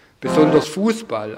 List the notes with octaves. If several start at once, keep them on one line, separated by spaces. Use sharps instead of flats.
C3 F3 G#3 C4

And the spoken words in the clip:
besonders Fußball.